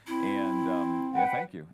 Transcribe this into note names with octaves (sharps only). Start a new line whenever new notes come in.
C4 E4
B4 F#5 G5